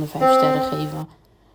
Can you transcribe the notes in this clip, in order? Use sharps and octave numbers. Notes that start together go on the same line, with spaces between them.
C4